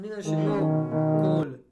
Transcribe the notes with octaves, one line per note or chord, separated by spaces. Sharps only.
D#3 G#3
C#4
D#3
B2
B2 D#3
G#3